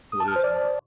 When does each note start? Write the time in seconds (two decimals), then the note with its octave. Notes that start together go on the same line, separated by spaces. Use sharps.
0.12 D#6
0.20 A5
0.28 F6
0.36 C5
0.44 D5